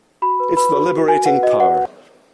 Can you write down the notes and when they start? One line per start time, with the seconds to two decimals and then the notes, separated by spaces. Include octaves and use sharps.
0.22 F#4 B5
0.40 B4
0.57 B4 B5
0.74 F#4
0.91 F#4
1.08 F#4 G#5
1.26 B4 F#5
1.43 F#4 D#5
1.60 B4 F#5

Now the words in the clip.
It's the liberating power